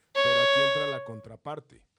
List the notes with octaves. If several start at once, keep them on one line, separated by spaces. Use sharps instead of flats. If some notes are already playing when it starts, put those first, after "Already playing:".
C#5